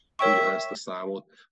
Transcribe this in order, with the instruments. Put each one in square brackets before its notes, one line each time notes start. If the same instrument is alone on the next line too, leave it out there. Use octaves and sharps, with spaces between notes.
[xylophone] A#4 C#5 G5 C#6 [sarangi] E5